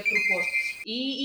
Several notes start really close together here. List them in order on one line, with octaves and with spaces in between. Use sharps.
D7 D#7 C7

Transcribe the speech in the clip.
a proposta. E,